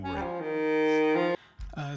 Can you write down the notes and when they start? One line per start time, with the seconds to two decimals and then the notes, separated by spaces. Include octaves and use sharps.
0.03 C#4
0.16 G3
0.22 F3
0.40 D#3
1.15 F3